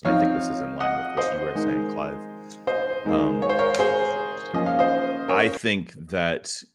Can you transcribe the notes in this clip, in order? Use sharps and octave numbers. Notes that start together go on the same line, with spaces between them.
F3 C4 D#4 C#5 F5
D#5 F#5
C5 D#5
D#3 G#3 D#4
C5 D#5
D#3 G#3 D#4
C#5
C5
A#4 C#5
G#4 C5
F3 A#3 C#4 D#5
F5
C5 D#5
A#4 C#5